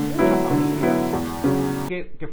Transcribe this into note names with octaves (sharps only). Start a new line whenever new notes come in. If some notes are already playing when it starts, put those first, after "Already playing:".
Already playing: D3
F#3 B3 E4
D3
F#3 B3 E4
E2
C#3 F#3